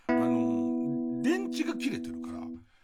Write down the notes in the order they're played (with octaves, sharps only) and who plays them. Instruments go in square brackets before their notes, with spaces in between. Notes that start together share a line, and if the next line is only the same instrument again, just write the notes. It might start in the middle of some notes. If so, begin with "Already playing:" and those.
[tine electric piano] B3 E4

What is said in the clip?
あの、電池が切れてるから、